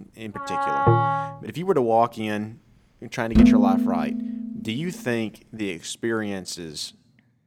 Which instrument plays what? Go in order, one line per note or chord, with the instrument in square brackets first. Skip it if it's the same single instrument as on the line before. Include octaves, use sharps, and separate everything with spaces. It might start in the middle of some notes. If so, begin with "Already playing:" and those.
[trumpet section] C#4
[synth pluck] A#2 D#3
[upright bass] A3 B3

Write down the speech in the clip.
in particular, but if you were to walk in trying to get your life right, do you think the experiences